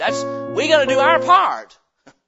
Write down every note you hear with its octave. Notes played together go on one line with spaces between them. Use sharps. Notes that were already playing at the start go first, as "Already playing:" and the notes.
A#2 C#4 C#5
A#2
A#2 C4 C5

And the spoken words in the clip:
That's, we gotta do our part.